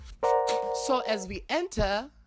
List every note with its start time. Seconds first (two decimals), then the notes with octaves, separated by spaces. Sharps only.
0.23 A#4 C5 D5 F#5 A#5